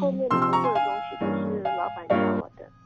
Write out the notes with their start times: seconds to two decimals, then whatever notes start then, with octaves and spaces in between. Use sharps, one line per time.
0.31 C3 F3 C4 C6 E6
0.42 C6 E6
0.53 A#5 C#6
0.64 G#5 C6
0.75 F5 G#5
1.21 G2 E3 A#3 C#4
1.65 F5 G#5
2.10 G2 G3 A#3 F4 C#5 F5